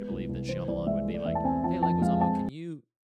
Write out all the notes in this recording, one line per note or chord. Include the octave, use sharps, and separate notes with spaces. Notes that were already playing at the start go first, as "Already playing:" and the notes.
Already playing: G#3 B3 B4
C2
C2
E3 C5
C2 D5
G#3 E5
A3
D5
E2 E5
A5
C4 G#5
F3 A5
F2 A5
G#3 F5
C4 A5